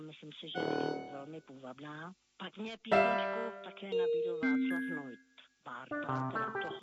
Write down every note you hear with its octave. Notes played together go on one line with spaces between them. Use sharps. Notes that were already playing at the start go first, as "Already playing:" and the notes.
D#1 F#5
G3 E5 F5 E7
A#4
C4
G#6
D4
C3
A3
G4